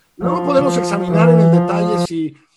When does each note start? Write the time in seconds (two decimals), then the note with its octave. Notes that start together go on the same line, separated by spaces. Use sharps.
0.22 F3
1.09 E3
1.52 F3